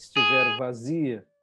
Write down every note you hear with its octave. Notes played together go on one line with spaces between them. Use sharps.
G#4